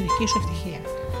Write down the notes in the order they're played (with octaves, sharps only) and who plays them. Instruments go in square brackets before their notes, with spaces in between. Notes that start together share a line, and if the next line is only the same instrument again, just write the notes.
[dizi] C6
C6